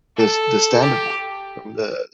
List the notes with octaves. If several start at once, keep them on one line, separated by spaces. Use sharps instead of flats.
A4
G4